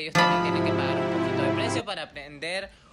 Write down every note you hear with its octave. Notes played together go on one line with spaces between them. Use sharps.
G#2 C3 F3 E4 B5